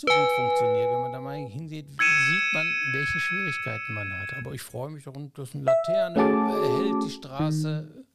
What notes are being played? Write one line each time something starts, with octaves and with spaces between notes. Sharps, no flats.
B4 G#5
E6 G#6 C#7 D#7 E7
E5
A3 C#4 F#4 G#4 A5 D6
D#3